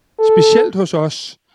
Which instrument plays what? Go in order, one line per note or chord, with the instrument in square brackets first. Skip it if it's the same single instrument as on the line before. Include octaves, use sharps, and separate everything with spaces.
[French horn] A4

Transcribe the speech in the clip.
specielt hos os,